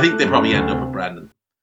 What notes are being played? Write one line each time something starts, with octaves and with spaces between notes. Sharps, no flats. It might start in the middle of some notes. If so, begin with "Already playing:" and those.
Already playing: D6 F#6
A3
F#2
A3
D2
C3